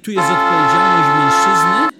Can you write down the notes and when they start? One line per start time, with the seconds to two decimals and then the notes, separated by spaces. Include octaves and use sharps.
0.17 C#4 F4 A4